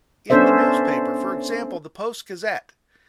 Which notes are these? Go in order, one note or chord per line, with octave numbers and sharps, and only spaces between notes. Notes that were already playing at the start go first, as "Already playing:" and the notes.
B3 C#4 D4 A4 C5 E5